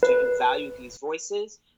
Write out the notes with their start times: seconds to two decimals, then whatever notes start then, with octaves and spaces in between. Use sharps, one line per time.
0.03 B4